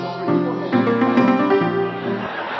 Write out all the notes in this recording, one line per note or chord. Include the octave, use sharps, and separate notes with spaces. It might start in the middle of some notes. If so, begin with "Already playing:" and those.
Already playing: C3 F3 F4
C3 F3 D4
A#2 G3 C4
A#3
C4
C3 C4
G3
C4
D4
G4
A#2 F3
A#2 G3